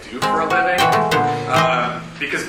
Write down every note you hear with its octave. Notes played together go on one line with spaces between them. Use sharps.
G#3 C4
F#4
B2 E3 F#4 C5 G5
G#3 A3
A#2 D3 B3 C5
E3 C5 D#5